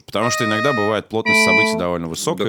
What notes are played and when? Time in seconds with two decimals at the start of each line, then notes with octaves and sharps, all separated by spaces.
0.22 D#5
1.26 A3 B5 D7